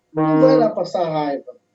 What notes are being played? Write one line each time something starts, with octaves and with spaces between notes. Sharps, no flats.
D#3 D#4